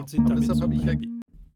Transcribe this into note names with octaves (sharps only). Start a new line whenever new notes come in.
D2 A#3
D2
D2
D2
D2